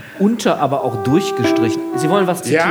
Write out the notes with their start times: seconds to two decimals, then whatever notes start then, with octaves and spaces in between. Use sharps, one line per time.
0.81 G4
1.44 E4
1.92 F#4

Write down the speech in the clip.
unter, aber auch durchgestrichen. Sie wollen was zitieren?